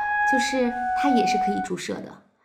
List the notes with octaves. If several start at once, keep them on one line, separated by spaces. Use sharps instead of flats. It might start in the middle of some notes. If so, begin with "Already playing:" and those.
Already playing: G#5
F#5